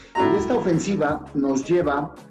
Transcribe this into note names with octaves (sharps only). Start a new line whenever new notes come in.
A2 F#4 A#5